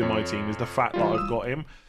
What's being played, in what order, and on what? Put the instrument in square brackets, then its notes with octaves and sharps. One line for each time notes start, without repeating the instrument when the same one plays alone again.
[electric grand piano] F2 C#5
E3 G3 F4
D#6 E6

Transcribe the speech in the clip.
in my team is the fact that I've got him.